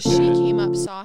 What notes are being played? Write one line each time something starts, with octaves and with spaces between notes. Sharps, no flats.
C#3 F3 A3